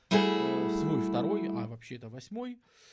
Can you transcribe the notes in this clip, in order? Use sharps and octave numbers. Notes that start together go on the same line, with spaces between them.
G3 A3 E4 F#4 G#4